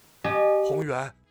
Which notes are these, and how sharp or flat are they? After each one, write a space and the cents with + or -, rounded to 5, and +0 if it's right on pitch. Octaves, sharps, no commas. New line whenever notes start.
G4 -10 D#5 -30 G#5 +20